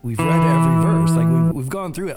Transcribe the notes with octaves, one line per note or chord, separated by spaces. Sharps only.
E3